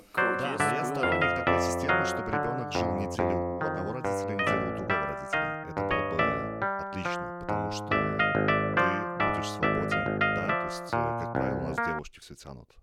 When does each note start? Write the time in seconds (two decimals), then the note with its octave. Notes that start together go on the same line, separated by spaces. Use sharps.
0.17 F#3 C5 D5
0.60 D3 D5 E5
1.03 F2 F5
1.12 E5
1.22 D#5 F5
1.47 F2 D5 E5
1.89 F#3 D#5 F5
2.33 D3
2.75 F2
3.19 F2
3.61 D#3
4.05 G2
4.39 D#5
4.47 A1 D5 E5
4.90 G3 D5 E5
5.33 D#3 D#5 F5
5.77 G2
5.91 C#5 D#5
6.19 A1 D5 E5
6.62 G3
7.05 F3
7.49 G#2
7.91 G#1 D5 E5
8.19 D#5 F5
8.35 G#1
8.48 D5 E5
8.77 F3 C5 D5
9.20 G#2 D5 E5
9.63 G#1 D5 E5
9.91 D#5 F5
10.06 G#1
10.21 D#5 F5
10.49 F3 D5 E5
10.93 A#2
11.35 C2
11.78 A#3